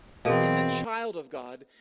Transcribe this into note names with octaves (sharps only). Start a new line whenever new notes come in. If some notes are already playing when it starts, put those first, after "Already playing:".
B2 E3 C4 G#4 A#4 F5